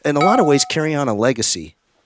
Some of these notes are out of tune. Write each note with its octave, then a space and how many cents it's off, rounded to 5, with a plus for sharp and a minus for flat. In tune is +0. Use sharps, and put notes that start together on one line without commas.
F#5 +0 D#6 +45